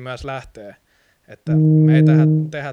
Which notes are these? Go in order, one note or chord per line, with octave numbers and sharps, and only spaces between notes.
D#3